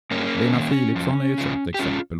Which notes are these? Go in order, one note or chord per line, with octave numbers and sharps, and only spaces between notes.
G2 A#3 C#4
D#3 A#3
F2
C#3 F3
G4
G2 C#4 F4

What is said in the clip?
Lena Philipsson är ju ett sådant exempel.